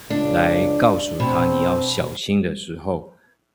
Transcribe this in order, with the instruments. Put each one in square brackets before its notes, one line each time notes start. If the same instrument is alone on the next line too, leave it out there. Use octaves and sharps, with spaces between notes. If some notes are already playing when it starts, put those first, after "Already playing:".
[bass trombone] C#2 [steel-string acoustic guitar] D4
[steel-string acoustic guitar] B2 [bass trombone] C4